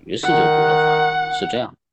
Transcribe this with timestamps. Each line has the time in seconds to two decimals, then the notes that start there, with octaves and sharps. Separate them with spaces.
0.24 D#3 F#5